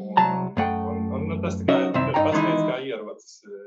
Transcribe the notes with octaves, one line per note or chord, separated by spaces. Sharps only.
C2 F#3 A5 A#5
F#2 A3 F#5 G5
F#3 C#4 D#4 F#4 D#5 E5
C2 F#2 D#3 C4 E5
G2 D#4 C#5 G5 A#5
D#3 E3 G#3 D#4 E4